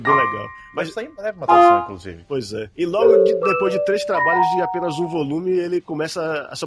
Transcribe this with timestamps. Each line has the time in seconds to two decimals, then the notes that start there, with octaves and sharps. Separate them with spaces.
0.05 C6 D6 A#6
1.48 F4 G#5 D#6
2.99 G4 A4 A#4 C5 C#5
3.42 B4 D6 E6 E7
3.66 D5
4.15 B5 A#6
4.32 F#5 A#5